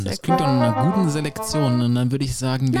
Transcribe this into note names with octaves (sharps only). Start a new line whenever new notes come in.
C4
C#4
D#4
C4
A3
A3
D#4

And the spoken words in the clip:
Sehr das klingt cool. doch nach einer guten Selektion. Und dann würde ich sagen, wir.